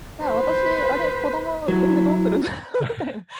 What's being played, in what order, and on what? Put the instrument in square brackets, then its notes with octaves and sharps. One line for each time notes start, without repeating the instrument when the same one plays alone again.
[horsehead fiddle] B4 C5
[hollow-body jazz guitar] F#3 [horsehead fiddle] E4